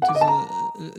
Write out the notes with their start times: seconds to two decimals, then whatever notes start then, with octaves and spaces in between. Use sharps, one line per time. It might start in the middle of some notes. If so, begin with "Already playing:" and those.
0.02 F#5
0.08 D6
0.15 D#5
0.21 A5
0.28 A#5